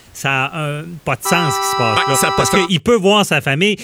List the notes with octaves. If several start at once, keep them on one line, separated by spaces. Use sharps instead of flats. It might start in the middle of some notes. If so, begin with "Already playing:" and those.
G4 B5 E6